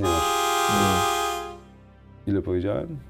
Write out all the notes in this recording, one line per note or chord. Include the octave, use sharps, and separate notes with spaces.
F4 G4 G#4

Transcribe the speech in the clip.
Nie masz. Nie. Ile powiedziałem?